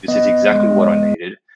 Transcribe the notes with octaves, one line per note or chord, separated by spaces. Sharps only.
B3 D#5
G#3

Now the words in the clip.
This is exactly what I needed.